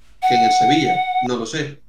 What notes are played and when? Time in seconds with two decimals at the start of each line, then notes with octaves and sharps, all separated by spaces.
0.22 F#5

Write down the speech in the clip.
que en el Sevilla, no lo sé.